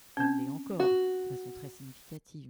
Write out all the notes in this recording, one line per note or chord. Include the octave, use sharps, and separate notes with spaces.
C4 C#4
F#4